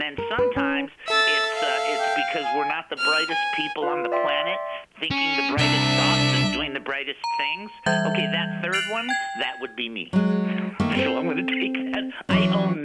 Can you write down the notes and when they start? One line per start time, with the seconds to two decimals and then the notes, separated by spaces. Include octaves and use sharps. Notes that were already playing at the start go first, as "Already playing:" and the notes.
0.18 A#4
0.39 B4
0.56 C#4
1.08 A4 E5 E6 A6
1.56 F5
2.00 G5
2.44 G#5
2.99 F6
3.31 G#5
3.82 F4 B4 F5
4.12 D5 E5 G5 C6
5.11 C#4
5.58 C2 D4 E5
7.24 A#5
7.86 E3 G3 E5 G6 G#6
8.73 F#6 A6 C7 D7 F7 F#7
9.09 G5 G#6
10.13 F#3 G#3
10.80 D#3 A3 A#3
10.95 C4 A4 C5
12.29 E3 F#3 C#4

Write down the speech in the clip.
then sometimes it's uh, it's because we're not the brightest people on the planet, thinking the brightest thoughts and doing the brightest things. Okay, that third one, that would be me. So I'm going to take that. I own